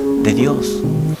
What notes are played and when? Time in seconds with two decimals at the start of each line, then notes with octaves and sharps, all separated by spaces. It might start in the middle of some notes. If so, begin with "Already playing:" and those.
Already playing: C#4 G#4
0.17 A#3
0.39 G#3 F#4
0.62 G#3
0.83 D#3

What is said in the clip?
de Dios.